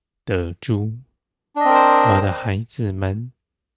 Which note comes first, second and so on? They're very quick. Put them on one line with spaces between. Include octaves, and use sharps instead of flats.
D4 D#5 C4 A#4 C5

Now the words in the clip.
得住。我的孩子们，